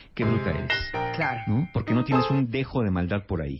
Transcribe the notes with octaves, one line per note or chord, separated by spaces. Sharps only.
C3 G#3
F#6 A#6 C7 E7 G7
A#1 A#4 G5
G5 C7 C#7
D#4
G#4 A4 C5 G#5 A5 D#6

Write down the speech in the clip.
qué bruta eres, Claro. ¿no? Porque no tienes un dejo de maldad por ahí.